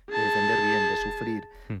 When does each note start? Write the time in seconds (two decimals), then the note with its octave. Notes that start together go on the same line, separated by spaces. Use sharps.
0.11 G#4 A5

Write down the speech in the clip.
de defender bien, de sufrir, hmm.